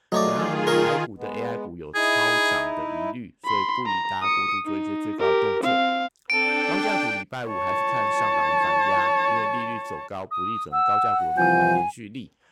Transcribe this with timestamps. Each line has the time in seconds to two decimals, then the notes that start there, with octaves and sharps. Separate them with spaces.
0.12 D#3 F#3 A3 D#4 F4 G#4 C#5 D5
0.67 A#4 C#5
1.16 G#3 B3
1.95 D#4 E4 G#4
3.45 B5 C6
3.86 A#5
4.23 D#6 C#7
4.65 D#4
5.19 G4 A#4
5.64 C4 F5
6.30 C4 D4 A4 G5 D7
7.48 C#5 A5
10.31 D#6
10.72 F#5 E6
11.37 C2 E3 F3 G#5 G6